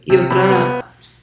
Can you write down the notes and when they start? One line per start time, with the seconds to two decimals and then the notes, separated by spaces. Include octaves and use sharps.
0.10 C3
0.30 C3 B5
0.50 B3